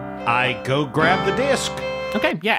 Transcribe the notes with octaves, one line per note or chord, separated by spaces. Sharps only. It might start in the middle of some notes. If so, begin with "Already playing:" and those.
Already playing: C2 C3 G3 D4
C5
D2 C3 G3 C4 A4
C5
C5